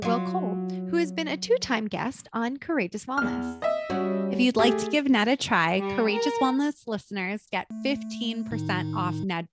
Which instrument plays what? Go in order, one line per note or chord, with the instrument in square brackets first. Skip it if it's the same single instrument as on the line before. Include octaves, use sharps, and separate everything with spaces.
[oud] F#3 F4
[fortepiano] E2 F6
D#5 E5
[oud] G3 C#4 F#4
[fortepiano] A3 G#4 [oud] G4
[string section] G3
A#4
[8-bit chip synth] A3
A2 D#3 D#4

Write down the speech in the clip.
Will Cole, who has been a two time guest on Courageous Wellness. If you'd like to give Ned a try, Courageous Wellness listeners get 15% off Ned